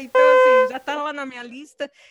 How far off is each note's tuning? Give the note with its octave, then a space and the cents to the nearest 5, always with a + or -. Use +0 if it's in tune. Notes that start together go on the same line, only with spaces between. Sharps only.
C5 -35